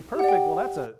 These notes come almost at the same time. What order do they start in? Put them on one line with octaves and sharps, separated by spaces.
G4 F#5 D5 G5